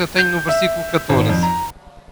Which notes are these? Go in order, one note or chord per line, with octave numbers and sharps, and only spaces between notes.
G6
E5
G#1
F2
A#5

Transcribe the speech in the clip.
eu tenho no versículo 14.